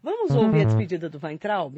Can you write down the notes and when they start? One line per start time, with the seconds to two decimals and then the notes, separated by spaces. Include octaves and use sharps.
0.30 C#3
0.41 A3
0.53 D#3
0.64 A2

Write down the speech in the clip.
Vamos ouvir a despedida do Weintraub?